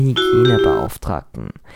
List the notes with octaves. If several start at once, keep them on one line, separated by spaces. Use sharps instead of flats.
E4 F#4
G4
E4